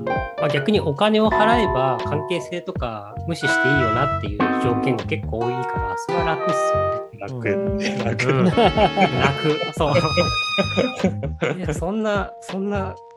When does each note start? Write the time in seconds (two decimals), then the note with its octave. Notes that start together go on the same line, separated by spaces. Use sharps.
0.07 C5 G5
0.38 D5
0.57 F#6
1.31 F#4 E5 A5 B5 C6 A6
3.42 E4 F#5
3.80 E5
4.40 B3 C4 D#4 F#4 A4 D#5
5.41 F#4 A#4
6.09 F3 G4 B4
6.40 D#5
7.45 G3 G#3
8.52 D#2 C#4 A4
9.92 D#6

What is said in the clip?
まあ、逆にお金を払えば関係性とか無視していいよなっていう条件が結構多いから、それは楽っすよね。楽、うんうん楽、うん楽。そう。いやそんな、そんな、